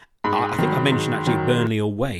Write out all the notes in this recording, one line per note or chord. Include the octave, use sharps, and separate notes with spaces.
G#2 B5
D#3 F#3
G#2
D#3 F#3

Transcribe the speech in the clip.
I, I, think I mentioned actually Burnley away.